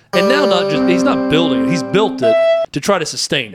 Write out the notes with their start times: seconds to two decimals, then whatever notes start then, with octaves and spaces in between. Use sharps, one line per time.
0.13 G3
0.74 C4
2.23 E5